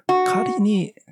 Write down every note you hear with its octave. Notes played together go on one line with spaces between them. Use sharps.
F#4